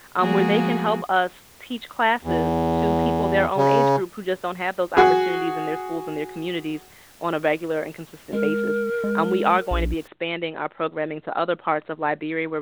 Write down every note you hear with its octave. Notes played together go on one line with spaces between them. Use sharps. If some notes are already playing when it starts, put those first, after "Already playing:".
F3 G#3 A#3 B3 F#4 G#4
E2
C#3
F#4 G#4
G#3 A#4
G#3
A#1